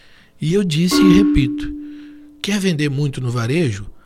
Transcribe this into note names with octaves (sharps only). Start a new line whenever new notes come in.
D4 F#4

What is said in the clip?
E eu disse e repito: quer vender muito no varejo?